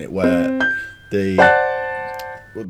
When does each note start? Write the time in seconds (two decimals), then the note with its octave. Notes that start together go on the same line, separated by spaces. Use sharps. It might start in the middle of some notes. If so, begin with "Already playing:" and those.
0.24 C4
0.60 G6
1.38 C5 D5 F#5 A5 F#6 A6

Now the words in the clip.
it where the, well,